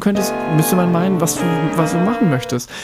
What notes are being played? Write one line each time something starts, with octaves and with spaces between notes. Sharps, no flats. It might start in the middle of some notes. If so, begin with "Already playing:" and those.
D3 A3 B3 F4 G4 D#5 G#5
C3
C#3 D4 D#4 G#4 A#4
A#3 B4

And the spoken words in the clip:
könntest, müsste man meinen, was du, was du machen möchtest.